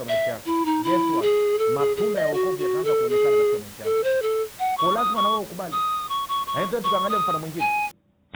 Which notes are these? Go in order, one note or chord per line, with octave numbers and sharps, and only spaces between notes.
E5
E4
D#4
E4
G#4
A4
G#4
G#4
D#5
F#4
F#4
A4
G#4
A4
C5
A4
F#5
C#6
D#6
C#6
D#6
C#6
C#6
C#6
C#6
D#6
G#5